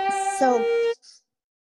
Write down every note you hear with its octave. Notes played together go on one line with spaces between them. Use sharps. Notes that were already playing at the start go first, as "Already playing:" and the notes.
Already playing: G4
A#4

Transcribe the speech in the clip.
So